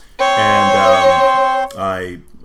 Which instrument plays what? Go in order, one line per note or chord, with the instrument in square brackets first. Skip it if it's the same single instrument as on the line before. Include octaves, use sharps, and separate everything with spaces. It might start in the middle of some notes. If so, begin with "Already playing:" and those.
[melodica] C4 C5 C6 [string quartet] C#5